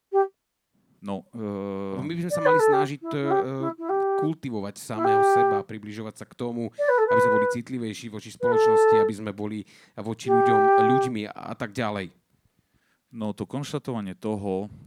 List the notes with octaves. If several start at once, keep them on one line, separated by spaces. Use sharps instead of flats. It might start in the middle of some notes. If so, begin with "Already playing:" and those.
G4
D5
B4
A4
G4
E4
E4
G4
E4
E4
G4
E4
G4
D5
B4
A4
B4
B4
A4
G4